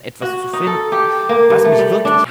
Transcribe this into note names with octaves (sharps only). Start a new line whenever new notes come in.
F#4
D#4
A4
G4
A#3
G2
A3
G3
D4